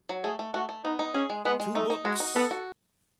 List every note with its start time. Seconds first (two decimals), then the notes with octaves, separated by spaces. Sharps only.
0.09 F#3
0.24 A3 G#4
0.39 A3
0.54 A3 F#4
0.69 A3
0.84 B3 D#4
0.99 D#4
1.14 C#4 G#4
1.30 G#3
1.45 G#3 B3
1.60 G#3
1.75 A3 D#4
1.90 D#4
2.05 G#3 F#4
2.20 D#4
2.35 B3 A4
2.51 F#4